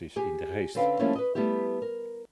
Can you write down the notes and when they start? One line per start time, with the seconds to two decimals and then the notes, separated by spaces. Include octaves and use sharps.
0.16 G4 G#4 G#5
0.75 D3 C4 C#4 B4 F5 G5
0.99 F3 G3 A3 A#3 C#4 E4
1.16 B4 D#5
1.35 G3 A3 B3 E4 G4
1.82 A#4